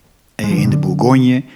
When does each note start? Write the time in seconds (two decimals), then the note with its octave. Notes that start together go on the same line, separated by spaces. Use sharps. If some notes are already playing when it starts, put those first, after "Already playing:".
0.44 G#3
0.51 F3
0.58 D3
0.65 B2
0.72 D3